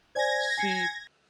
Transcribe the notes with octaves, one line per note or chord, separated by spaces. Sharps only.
C5 D5 G#5 G#6 A#6
G#5 C7 C#7